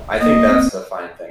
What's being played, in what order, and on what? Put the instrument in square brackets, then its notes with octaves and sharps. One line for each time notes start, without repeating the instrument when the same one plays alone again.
[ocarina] A#3 [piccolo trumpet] D#5
[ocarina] C4